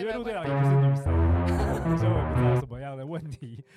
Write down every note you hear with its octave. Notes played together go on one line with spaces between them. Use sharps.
C#3
E2
F2
C#2
E3
A2
D#2
B2